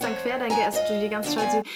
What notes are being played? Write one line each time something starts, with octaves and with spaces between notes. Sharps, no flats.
F2 F#3 C5 C#5 F#5
G#2 F3 G#5 A#5
G#2 F4 C5 D#5
G2 D3 F3 D4
E2 F4 D5 G#5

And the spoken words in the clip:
dann Querdenker ist und du die ganze Zeit, sie-